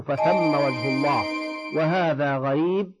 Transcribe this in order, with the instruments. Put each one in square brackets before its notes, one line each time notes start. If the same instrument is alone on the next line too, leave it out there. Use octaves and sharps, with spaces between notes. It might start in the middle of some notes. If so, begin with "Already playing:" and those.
[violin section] D#4 C6 D7 [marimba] D#5 G#5 A5